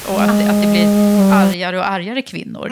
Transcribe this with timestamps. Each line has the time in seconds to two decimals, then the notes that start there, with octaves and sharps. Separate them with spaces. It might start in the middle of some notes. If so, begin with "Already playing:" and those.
0.09 G#3
1.19 G3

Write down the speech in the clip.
Och att, ah. att det blir argare och argare kvinnor, mm.